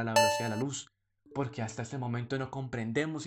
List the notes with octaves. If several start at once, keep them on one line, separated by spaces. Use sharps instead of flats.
D5 A5